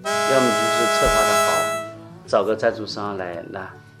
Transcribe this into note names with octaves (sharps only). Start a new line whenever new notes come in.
G#3 E5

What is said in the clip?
要么就是策划的好，找个赞助商来，那